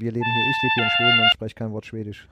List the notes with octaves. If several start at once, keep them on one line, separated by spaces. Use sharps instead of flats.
A5
F5